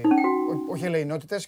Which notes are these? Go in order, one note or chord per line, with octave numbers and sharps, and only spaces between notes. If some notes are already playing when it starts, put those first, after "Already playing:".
D#4
C#4
G5
F#4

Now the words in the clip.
ό- όχι ελεηνότητες